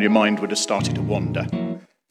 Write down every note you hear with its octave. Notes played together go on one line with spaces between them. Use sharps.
E4 G#4
F2 A#2 D3 D#3 F#3 D#4
F3 F#3 A#3 E4 C#5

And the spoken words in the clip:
your mind would have started to wander.